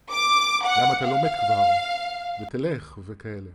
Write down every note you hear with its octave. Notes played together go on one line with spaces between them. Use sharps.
D6
F#5
F5